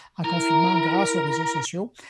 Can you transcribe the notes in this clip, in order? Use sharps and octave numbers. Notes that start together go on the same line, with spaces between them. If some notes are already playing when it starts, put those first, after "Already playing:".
E4 A#4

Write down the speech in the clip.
en confinement grâce aux réseaux sociaux.